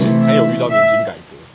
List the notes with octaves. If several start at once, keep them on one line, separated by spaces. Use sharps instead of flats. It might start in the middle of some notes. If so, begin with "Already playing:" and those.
Already playing: C3 E3 A3
E5
E5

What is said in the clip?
还有遇到年金改革，